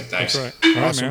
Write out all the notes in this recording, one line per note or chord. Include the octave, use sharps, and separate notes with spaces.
E4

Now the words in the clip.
Thanks. That's right. All right, Awesome, man.